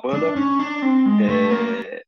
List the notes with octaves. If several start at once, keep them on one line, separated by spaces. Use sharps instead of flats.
D4
C#4
D4
C4
G#3
A3
A#3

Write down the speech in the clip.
banda. é,